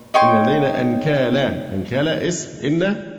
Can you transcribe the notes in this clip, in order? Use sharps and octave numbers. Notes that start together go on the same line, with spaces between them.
D#4 C#5 G5 C6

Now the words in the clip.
إن لدينا أنكالا. أنكالا اسم إن